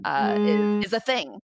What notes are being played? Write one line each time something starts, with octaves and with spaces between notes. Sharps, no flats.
G#3